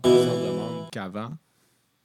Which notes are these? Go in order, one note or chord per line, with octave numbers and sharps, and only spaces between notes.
B2 E3 E4